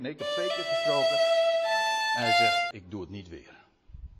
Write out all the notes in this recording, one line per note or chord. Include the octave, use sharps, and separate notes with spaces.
D5
E5
A5
F5